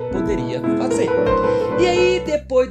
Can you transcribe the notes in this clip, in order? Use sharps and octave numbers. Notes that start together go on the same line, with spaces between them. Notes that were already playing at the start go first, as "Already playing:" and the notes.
Already playing: B2 A4 B4
G#3 B3 E4
B2
G#3 B3 E4
A2 A#4
A4 B4
F#3 A3 D4
A#4 C5
A2 A4 B4
A4
F#3 A3 D4 B4
A#4
F#3 A4 B4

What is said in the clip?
poderia fazer. E aí, depois